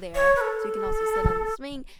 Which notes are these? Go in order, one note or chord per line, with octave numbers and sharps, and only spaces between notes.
C#5
B4
A4